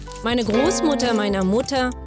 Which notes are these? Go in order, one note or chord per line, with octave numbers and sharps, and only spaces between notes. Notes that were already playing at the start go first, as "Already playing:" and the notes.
A#3 C4 G#4 C#5 G#5